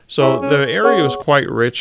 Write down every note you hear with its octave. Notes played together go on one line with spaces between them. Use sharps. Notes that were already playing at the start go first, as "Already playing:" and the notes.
E4 G#4 C#5 G#5 C#6
C#4
C#4 G#4 C#5 F#5 C#6
B3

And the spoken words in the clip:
So the area is quite rich